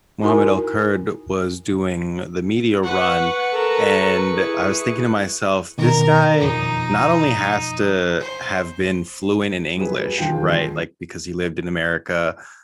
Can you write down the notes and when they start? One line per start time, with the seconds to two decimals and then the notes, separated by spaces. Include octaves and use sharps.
0.21 D#4 E4 F#4 A#4 G#5
2.84 B4 F#5 C#6
3.51 A4 A#4
4.32 E4 G#4
5.78 B2 D#3 A#4 A#5
6.40 F2 B2 F3 D#4
8.19 C5
9.77 F#3 G3 G#4 B4
10.18 E1 D#2 F4 G#4 G5
10.50 C7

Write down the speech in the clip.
Mohammed El Kurd was doing the media run and i was thinking to myself this guy not only has to have been fluent in english right? Like because he lived in america